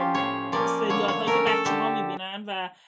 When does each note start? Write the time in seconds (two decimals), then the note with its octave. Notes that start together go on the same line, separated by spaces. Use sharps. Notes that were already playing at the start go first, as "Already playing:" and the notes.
Already playing: F3 C#4 F4 G4
0.14 A2 C#5
0.52 F3 A#3 C#4 D5
0.89 D3 C#5
1.08 C#5
1.27 A3 C#4 A#4
1.47 A4
1.65 D3 G4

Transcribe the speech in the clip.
سریال هایی که بچه ها می‌بینن و